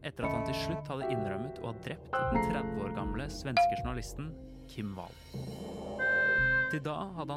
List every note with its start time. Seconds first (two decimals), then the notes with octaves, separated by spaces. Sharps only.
0.22 A#1 E2 D3 A3 C#4 D#5 B5 C#7
1.01 F#4 G4 E5 G5
2.13 C5 G5 C6 D#6 E6 F#6
2.32 C#2 C#3 F3 A3 A#5 C7
3.57 F5
6.00 C5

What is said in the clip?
etter at han til slutt hadde innrømmet å ha drept den 30 år gamle svenske journalisten Kim Wahl. Til da hadde